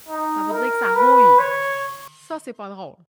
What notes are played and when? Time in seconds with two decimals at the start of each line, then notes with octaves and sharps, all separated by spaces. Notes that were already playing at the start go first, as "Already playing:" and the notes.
0.08 D#4
0.52 A#4
0.95 B4
1.38 C#5